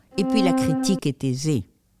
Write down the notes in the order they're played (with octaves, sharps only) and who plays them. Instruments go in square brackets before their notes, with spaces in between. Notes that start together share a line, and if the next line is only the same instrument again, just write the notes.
[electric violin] C4